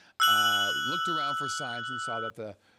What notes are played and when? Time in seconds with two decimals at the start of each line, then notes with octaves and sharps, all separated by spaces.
0.20 E6 F#6 F#7